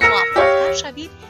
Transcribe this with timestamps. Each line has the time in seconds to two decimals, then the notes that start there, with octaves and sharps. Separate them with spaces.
0.01 A#4 E6 A#6 C#7
0.36 G4 C#5 F5